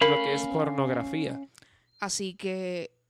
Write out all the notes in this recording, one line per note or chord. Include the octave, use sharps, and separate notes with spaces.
C#4 A#4 F5 B5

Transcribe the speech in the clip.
y lo que es pornografía. Así que